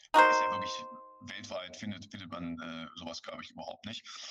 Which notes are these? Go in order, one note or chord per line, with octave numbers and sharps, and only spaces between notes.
D#4 F#4 A#4 C5